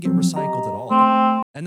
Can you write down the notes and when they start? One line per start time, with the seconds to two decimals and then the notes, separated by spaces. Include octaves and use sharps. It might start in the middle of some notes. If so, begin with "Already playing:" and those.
0.05 F3 F#3 C4
0.36 G4 D#5 A#5
0.91 A3 C4